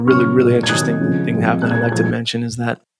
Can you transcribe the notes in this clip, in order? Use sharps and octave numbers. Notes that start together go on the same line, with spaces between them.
C#3 F#3 C#6 F6
A#2 G#3
G#6
C3 D#3 F#3 D#6 F#6
C#3 F3 G#3
C3 F3 G#3
A#2 G#3 F#6
G#6
F#6
A#2 F3 G#3 G#6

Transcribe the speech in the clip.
really, really interesting thing happened. I'd like to mention is that